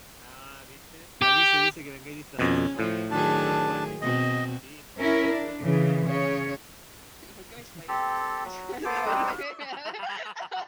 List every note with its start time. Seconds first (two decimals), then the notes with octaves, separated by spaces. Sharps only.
1.22 G4
2.39 F2 B2 C#4
2.79 A2 F3
3.11 D#3 F#3 D4 G#4 A5
4.02 B2 C4 F#4 D#5
5.00 C#4 E4 A#4
5.31 D4
5.62 C#3 E3
6.06 C#3 C#5
7.88 C4 G4 A4
8.45 F#3
8.85 B3 A4 C5 D6
9.06 G3 C4 D4 D#4